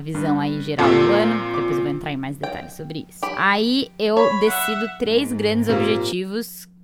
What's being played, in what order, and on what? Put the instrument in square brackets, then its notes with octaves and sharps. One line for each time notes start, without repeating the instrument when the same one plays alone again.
[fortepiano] G2
[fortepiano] D2 G4 A4 [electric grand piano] A#2 C4 F4
[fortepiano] A#4
D6
[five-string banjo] G5
G4 B5
[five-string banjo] C#5 [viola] B5
[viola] E5 F#5
[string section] G#2
[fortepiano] A#2 A#3 C4 [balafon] G4 A#4 F5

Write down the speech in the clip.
visão aí geral do ano. Depois eu vou entrar em mais detalhes sobre isso. Aí eu decido três grandes objetivos